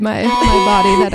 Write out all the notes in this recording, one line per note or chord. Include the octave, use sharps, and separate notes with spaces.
B3 C#6